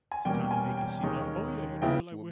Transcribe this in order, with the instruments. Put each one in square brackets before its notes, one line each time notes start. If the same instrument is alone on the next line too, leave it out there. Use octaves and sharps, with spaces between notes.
[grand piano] G#5
E2 B2 G3 A#3 C#4 G5
G#5
G5
D#2 D#3 G#3 C#4
C#3 G#3 B3 E4 G5